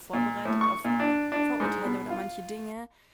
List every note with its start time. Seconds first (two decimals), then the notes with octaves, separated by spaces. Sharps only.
0.13 A#2
0.45 A2
0.61 C#6
0.85 A#2
1.00 D4
1.32 D4
1.60 G#2
1.84 B2
2.10 F4